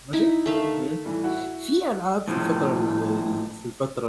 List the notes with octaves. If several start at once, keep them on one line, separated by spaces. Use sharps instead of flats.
D#4 E4
D3 D#3 A3 E5 F5
A2 E3 G3
E4 F#4
A2 F3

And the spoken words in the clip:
ماشي. في ألعاب في الفترة ال- في الفترة